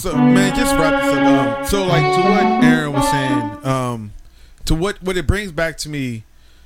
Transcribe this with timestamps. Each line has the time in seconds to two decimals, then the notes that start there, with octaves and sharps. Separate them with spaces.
0.12 D3 B3
0.47 C#4
1.17 C#3
1.88 D3 F#4
2.24 G3
2.40 A3
2.59 B3
2.93 C#4 D4
3.29 D4